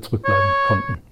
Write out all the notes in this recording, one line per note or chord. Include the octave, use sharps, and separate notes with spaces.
C#5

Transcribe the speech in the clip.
zurückbleiben konnten.